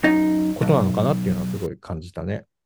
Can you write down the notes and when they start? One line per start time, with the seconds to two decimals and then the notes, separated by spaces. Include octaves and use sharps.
0.03 F#2 D#4
0.62 B1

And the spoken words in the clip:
ことなのかなっていうのはすごい感じたね。